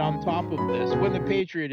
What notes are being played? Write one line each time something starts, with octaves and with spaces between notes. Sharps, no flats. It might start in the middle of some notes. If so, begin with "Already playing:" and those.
Already playing: D#2 C#3 G#3 G#5
G#2 F#3
F#2 F#3 B5
B4
F#4
C#2 B2 F#3 G#4
C#3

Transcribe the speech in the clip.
on top of this, when the Patriot